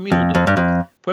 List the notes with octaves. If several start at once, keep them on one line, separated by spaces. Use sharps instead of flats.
F2
F2
G2
F2